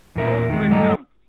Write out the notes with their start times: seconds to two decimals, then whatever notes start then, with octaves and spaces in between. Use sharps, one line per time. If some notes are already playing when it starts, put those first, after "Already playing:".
0.15 E2 A#2 A#4 E5
0.49 D#3 G#3
0.69 F#2 A2 G3 A4 D#5 A#5